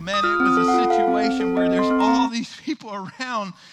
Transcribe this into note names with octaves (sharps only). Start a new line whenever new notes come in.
D#6
F4 F6
C4
D#6
A4
F#5
F4
A4 F5
C4
C4
A4
C4 D#5
A4
C6
C4
A#5
C4